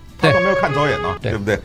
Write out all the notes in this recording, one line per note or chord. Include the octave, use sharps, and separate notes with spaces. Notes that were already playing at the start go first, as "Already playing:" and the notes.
C#5
G#4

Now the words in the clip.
他都没有看走眼呢，对不对？